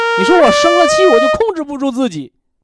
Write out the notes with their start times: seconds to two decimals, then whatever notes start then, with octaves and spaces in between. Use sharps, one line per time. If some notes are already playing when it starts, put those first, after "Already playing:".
Already playing: A#4
0.41 D5
0.89 D#5